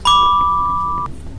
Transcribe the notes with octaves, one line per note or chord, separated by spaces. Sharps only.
B5 D6